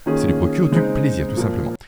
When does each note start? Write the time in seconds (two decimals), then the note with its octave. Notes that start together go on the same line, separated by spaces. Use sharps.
0.06 D#3 A#3 C#4 F4 G#4
0.72 C#3 G#3 C4 D#4
1.37 A#2 F3 A#3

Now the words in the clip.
Ça lui procure du plaisir, tout simplement.